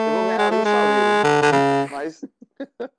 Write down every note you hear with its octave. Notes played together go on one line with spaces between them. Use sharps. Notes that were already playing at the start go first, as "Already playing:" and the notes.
Already playing: A3
G#3
A3
G#3
D3
D3
C#3